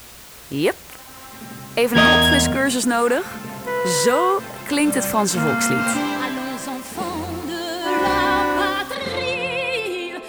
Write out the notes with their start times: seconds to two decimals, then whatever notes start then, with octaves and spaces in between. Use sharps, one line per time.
1.95 E2 A#4 D#5 G#6
3.67 B4
4.84 G3
5.34 A#3
5.94 D4
7.81 D4 F#4 B5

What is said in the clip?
Yep. Even een opfriscursus nodig? Zo klinkt het Franse volkslied. Allons enfants de la patrie,